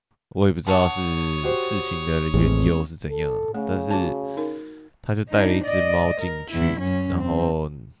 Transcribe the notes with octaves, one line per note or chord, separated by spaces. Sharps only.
C#5 F#5 A5 D#6
F#4 G4 C5
A1 G#3 C4
A4
C#3 A3
F#4 C#5 A5
D#4 A#4
D4 D#4
D5 D#5
A#4
E2 E4
F#2 C#4
C4